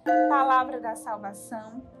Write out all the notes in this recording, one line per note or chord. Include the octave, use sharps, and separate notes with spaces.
D#4 C5 F5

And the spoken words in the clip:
Palavra da salvação,